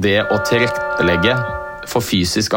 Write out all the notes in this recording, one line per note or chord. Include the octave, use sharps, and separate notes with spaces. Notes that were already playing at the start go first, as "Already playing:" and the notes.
F#3 D5 A5 D6 F6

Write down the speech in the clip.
det å tilrettelegge for fysisk